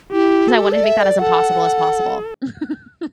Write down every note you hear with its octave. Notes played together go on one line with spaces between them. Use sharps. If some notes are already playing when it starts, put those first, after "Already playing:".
E4 G4
F#4 A4
G4
D5
E5
D5
A4 F#5
A4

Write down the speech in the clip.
Because I wanted to make that as impossible as possible.